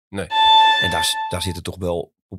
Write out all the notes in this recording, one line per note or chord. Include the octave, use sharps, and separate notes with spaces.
A5